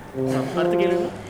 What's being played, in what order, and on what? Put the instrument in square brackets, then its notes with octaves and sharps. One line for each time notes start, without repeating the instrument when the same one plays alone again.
[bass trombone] C3
F3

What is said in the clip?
அடுத்த கேள்வி?